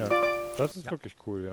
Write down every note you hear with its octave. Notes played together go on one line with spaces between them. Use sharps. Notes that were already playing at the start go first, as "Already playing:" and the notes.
F4 D5 D6
D5 D6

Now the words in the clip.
Ja, das ist wirklich cool, ja.